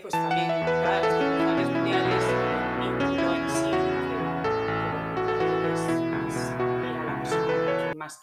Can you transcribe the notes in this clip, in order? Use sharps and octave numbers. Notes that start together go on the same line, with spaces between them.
E3 A5
F#5
E3
E5
E2
B4
E3 B4
A4
E3
C#4
E3
E4
B2 C#4
E4
B2
F#4
B1
A4
B2 B4
B1
B2
E2 C#4
E4
E2
C#3
E4
E2 F#4
E2
E3
A1 A4
A1
A1
A1 F#4
A4
E3 F#4
E3
B2 E4
C#2
B2
B2 F#4
B2
C#2
E3 A4
B4
E3
C#5